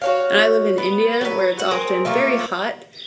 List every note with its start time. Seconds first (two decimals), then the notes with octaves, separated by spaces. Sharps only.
0.01 F#4 C#5 F5
0.78 B3
1.21 F#3 B4
1.57 F#4 F#5
1.71 C4 G#4 A#4
2.05 A3 A#3 F4 E5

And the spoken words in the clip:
and I live in India where it's often very hot,